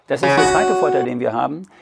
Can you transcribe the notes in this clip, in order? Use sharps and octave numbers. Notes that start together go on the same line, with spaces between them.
C#3
F#4